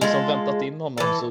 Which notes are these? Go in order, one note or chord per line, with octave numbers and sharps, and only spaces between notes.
G#3 F4 A4
E3 A4